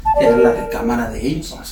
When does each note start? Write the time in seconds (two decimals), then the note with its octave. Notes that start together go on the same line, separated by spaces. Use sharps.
0.05 A5
0.15 D5
0.25 A#4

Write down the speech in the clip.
era la recámara de ellos.